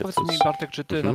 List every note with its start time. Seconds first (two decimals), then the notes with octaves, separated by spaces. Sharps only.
0.17 B5
0.29 E5
0.41 G5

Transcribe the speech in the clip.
powiedz To mi, jest- Bartek, czy ty na Mhm.